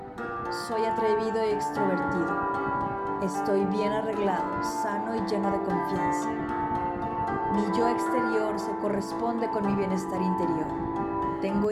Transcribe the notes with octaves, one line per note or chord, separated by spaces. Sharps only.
A#2 A#3
F3
A3
A3
A3
D3
C#3 C#4
E3
A#3
G3
G3 C#4
G3
D3
G3
G3
C#3
A#2 E4
D4
F3 E4
F4
A3
A2
E3
G3
D3 G4
F3
A3
A#2
F3
A3
A2 G4
E3
E4
G3
A2 F4
E3
A3
C#3
E3
A3
C#3 G4
E3
A3
C#3
E3
G3
C#3
F3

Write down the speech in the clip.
Soy atrevido y extrovertido. Estoy bien arreglado, sano y lleno de confianza. Mi yo exterior se corresponde con mi bienestar interior. Tengo